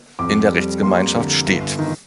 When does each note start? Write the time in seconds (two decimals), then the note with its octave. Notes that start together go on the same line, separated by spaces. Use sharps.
0.19 F2 D6
0.51 G3
0.83 A#3 C6
1.15 D3
1.47 G1
1.79 D#3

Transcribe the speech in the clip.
in der Rechtsgemeinschaft steht.